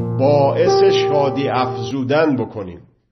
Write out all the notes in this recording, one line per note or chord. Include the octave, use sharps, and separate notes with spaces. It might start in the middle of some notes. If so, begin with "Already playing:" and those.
Already playing: A#2 F3
G4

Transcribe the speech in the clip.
باعث شادی افزودن بکنیم؟